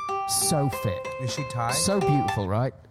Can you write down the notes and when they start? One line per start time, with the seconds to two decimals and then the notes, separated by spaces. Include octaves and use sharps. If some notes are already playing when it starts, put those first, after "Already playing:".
Already playing: D6
0.09 G4
0.41 G4
0.72 C5
1.05 C5
1.37 C5
1.69 C5
2.01 G4
2.28 A5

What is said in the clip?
So fit, Is she Thai? so beautiful, right?